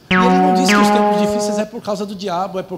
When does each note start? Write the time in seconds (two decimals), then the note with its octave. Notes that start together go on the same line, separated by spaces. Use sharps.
0.11 F#3
0.69 G#3